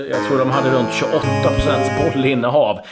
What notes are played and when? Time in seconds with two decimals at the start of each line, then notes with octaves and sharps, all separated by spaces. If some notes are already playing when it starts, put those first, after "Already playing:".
0.13 G#2
0.52 A2 E3
1.23 G#2 C3 G#3 C4 C#4
1.68 G4 F5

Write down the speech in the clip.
Jag tror de hade runt 28% bollinnehav.